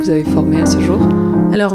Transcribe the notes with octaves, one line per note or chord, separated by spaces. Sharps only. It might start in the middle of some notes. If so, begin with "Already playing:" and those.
Already playing: D#4
F2 D#3 G3
D#4
F2 D#3 G3 D4
G#2 F3 G#3
F3 G#3 D#4